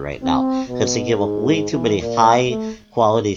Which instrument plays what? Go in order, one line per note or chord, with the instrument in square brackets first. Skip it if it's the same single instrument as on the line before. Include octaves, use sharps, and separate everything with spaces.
[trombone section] C4
B2
G#2
E3
A#2
A3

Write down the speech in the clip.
right now. Because they give up way too many high quality